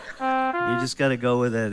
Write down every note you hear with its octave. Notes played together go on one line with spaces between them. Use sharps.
C4
F4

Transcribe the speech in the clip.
You just got to go with it.